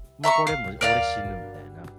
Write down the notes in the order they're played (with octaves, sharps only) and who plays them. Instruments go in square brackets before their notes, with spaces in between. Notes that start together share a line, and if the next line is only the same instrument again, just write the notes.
[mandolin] E5 A#5 C6 C#6
F5
A#4 D5 F5